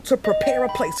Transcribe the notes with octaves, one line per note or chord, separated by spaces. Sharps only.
D#5
G5
B5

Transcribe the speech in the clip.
to prepare a place